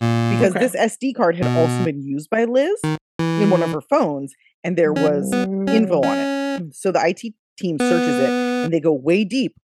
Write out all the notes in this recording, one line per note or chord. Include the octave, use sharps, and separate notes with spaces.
A#2
B2
D#3
E3
C#4
B3
C#4
C#4
B3